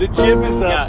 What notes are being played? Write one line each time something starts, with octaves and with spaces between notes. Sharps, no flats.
A#2 A#4